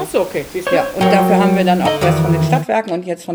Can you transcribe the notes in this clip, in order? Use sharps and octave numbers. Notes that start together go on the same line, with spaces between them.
C5 C#5
F#3 A#4 C#5 G5
D3 D#4 D#5
F2 D#3 E3 F#4 D5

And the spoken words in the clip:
Ach so, okay, siehst du? Ja, und Kann dafür haben wir dann auch erst von den Stadtwerken und jetzt von